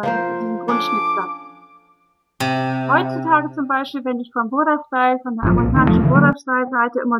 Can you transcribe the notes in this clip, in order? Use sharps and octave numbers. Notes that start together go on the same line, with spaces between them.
F3 A#3 C5
C#4 D4 A4 D6
C3
G#1 F#2 F3
B1 A#2
D2 D#3
E1 F3 A3
D2 C#3 E3
D3 F#3 A#3